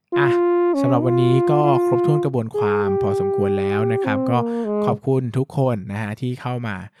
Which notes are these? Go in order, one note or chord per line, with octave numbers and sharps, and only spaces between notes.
F4
C#4
F4
F4
G#4
G4
C4
A#3
G#3